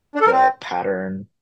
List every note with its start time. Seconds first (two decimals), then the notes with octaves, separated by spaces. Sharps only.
0.15 D4
0.21 A4
0.26 A#4
0.32 C4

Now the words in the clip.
the pattern,